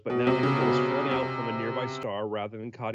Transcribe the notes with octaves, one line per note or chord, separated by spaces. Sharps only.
B2
C3
C#3
B2
C3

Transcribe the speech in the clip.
But now they think it was flung out from a nearby star rather than caught